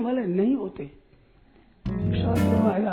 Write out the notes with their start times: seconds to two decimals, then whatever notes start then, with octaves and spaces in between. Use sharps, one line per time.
1.86 A#1 F#3 G#3
2.02 G2 E3 A#3
2.15 F#2
2.36 G3 A3 D4
2.57 G#2